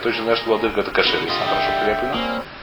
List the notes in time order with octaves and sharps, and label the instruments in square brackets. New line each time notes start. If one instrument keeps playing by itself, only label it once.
[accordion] A#2 G#4 A#5
[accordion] D3 [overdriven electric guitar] F#4 B4
[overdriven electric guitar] G3 D#5 [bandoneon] F4
[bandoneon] E5 G5
[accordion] G3 C4 C#4 [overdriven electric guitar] A#3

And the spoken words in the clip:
точно знаю, что была дырка, это кашер, если она хорошо прилеплена.